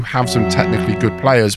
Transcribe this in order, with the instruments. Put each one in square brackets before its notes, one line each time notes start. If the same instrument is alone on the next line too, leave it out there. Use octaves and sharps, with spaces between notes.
[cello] F2 E5 [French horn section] F#3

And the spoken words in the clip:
have some technically good players,